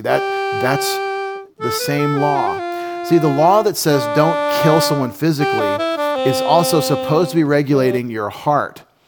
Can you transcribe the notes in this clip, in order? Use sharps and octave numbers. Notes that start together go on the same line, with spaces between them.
G4
A4
B4
A4
G4
F4
G4
F4
D4
G4
D4
E4
D4
C4
G3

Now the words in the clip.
That, that's the same law. See, the law that says don't kill someone physically is also supposed to be regulating your heart